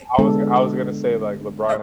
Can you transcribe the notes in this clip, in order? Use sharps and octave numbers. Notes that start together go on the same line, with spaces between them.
D3 G#3 B3 D4 A4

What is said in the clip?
I was I was gonna say like LeBron.